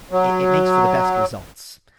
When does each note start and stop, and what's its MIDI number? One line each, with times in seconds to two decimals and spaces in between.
0.11 1.25 54